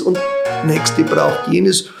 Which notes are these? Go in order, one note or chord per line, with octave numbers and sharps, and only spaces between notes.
C#4 C#5
A#2 F#4
A#2 G#4
B3 B4
A#4
G#4